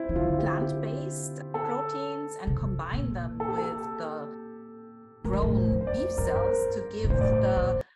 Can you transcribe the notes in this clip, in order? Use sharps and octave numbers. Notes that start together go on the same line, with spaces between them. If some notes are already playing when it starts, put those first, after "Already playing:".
Already playing: C4 E4
E3
D3 F4
G4
G4
A4
C3
A#2
A4
G4
A4
A2 A#4
G2
A2
C5
F2
C5
D5
G2 A#4
C5
A#4
A#2
A2 C5
D5
C5
A#2 C5